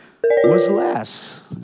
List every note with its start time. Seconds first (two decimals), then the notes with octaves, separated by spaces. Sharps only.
0.24 A#4
0.30 D5
0.37 C#5
0.44 F4